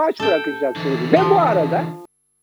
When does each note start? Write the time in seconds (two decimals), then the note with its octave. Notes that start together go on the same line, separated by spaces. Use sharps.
0.20 A4 G5
0.76 D3 E3
1.16 F3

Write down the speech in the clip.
aç bırakacaksınız ve bu arada